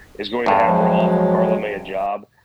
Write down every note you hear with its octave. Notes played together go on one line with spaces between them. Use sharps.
E2 G2
F3 F#3 G#3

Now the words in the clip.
is going to have to offer Karla May a job,